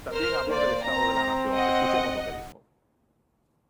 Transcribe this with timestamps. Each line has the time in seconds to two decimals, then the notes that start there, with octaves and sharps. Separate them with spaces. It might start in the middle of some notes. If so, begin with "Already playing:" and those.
0.13 A#4 C5 F6
0.50 A#3 C5 D5
0.85 C4 A#5
1.54 D#5 F#5